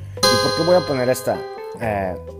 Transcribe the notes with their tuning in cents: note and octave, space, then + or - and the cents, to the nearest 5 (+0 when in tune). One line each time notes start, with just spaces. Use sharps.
G#4 -20 C5 -25